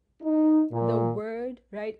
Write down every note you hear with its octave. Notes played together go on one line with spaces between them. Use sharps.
D#4
A#2